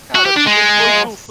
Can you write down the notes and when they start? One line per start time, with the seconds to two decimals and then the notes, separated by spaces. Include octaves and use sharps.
0.15 F#4
0.26 G4
0.37 D4
0.47 G#3